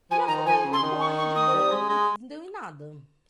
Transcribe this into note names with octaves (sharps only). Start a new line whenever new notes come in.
F3 G#5
D#3 A#5
F3 G#5
C#3
C6
C#3
D#3
C#6
C#6
D#6
G3
G#3
G#3